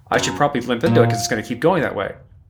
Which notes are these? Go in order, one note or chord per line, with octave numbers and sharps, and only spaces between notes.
F#2
A#2